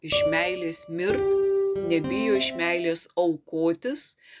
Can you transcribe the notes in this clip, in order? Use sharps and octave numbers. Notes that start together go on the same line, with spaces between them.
D5
G4
G3
C4
E5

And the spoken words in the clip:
iš meilės mirt, nebijo iš meilės aukotis,